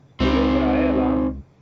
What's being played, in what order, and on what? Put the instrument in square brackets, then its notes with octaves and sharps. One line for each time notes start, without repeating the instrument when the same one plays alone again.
[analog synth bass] C#2 [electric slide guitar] C4 D#4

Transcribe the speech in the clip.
olhou para ela,